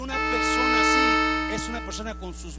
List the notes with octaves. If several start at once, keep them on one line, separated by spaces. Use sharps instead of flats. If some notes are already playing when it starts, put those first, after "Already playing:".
D#4 A4